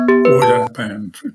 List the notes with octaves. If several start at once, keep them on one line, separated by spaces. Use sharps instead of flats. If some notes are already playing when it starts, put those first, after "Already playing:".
Already playing: B3
G4
B4
A5